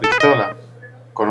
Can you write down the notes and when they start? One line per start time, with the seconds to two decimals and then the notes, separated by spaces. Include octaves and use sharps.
0.04 A4
0.12 B4
0.20 D#5